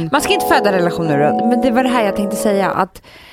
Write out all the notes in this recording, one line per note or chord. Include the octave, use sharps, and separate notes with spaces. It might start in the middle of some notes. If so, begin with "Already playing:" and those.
Already playing: F#5
C#3 E3 G#3 B3 G#5
A2 F#3 B3 F#5
C#5
D#3 A3 D#5
C#5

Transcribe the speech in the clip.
Nej, man ska inte föda relationer, men det var det här jag tänkte säga att